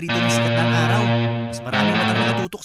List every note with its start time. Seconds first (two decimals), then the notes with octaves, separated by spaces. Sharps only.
0.09 A#2
1.73 G#2
1.94 A2
2.15 A#2